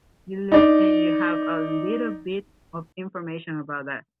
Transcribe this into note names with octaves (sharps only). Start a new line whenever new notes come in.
D#4 D5